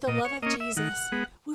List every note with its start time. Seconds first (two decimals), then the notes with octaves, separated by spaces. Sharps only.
0.07 A#2 D#5
0.25 C#5
0.42 A#3 C#4 D#5
0.60 E5
0.77 D#3 F#5
1.12 G#3 B3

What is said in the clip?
the love of Jesus, we